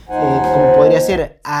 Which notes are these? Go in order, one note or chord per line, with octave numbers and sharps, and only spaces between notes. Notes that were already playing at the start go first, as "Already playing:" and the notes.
D#2 F3 D#4 C5 F#5 G#5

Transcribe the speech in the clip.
Eh, como podría ser